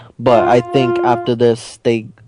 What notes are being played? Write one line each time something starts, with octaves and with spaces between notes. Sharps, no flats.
F4
F4